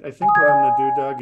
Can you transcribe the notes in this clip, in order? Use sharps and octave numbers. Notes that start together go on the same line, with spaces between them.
G#5
D#6
G#6
D5
G#5